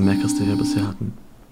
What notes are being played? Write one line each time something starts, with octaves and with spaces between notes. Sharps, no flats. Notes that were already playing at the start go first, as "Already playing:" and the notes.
C4 D4 D#4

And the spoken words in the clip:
Meckers, den wir bisher hatten.